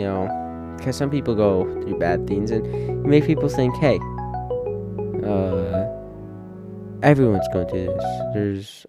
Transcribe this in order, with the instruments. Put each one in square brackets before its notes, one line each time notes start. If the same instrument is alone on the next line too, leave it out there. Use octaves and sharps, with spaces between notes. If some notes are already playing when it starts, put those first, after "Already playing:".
Already playing: [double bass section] E2 E3 B3
[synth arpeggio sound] F#5
E5
F#5
G#4
F#4
F#4
G#4
[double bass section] B1 B2 F#3 [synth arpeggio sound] F#4
[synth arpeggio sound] G#4
G#4
G#4
F#4
F#4
G#4
B4
G#5
B5
C#6
B5
G#5
F#5
B4
[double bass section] G#1 G#2 F#3 [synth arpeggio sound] G#4
[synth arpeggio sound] G#4
F#4
G#4
B4
E5
[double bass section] B1 B2 F#3 [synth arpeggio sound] C#5
[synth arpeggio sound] F#5
E5
C#5
B4
C#5
E5
F#5
E5